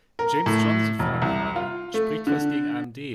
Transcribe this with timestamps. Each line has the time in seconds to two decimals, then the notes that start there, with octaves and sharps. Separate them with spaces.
0.19 A#4
0.46 A2
0.99 E1
1.22 C2
1.56 F4
1.94 A3
2.27 D3